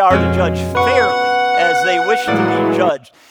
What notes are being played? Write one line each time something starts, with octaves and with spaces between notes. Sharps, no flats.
F2 B2 G#3 C#4
B4 F#5 C#6
A2 E3 F#3 G#3 A#3 D5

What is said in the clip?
are to judge fairly as they wish to be judged,